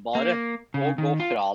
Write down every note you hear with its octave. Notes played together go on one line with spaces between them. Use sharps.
A#3
C#3
D#3
F4